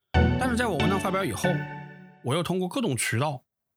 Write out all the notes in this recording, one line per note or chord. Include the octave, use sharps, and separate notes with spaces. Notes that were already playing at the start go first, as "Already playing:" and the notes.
E2 B2 F#3 A3 F#5 A5
F#2 D3 A3 F#5 A5
D3 F#3 F#5 A5